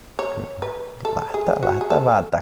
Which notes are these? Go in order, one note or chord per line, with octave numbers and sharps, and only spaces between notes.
C#5
B4
A4
G#4
F#4
G#4
A4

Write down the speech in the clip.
kyllä lähdetään, lähdetään vääntää.